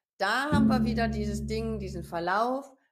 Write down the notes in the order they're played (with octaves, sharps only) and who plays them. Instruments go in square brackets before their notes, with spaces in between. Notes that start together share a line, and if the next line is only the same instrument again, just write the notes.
[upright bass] C#2 A3